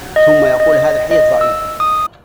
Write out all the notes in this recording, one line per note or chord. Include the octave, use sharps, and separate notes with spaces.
D#5
D#5
D#5
E6
D#6